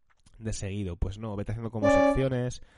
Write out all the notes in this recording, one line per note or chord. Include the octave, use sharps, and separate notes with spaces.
C#4 D5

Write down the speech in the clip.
de seguido. Pues no, vete haciendo como secciones,